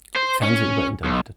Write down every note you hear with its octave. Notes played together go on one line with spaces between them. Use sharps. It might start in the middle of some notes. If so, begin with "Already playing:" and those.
C5
C#4
B1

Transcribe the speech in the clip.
Fernseh über Internet.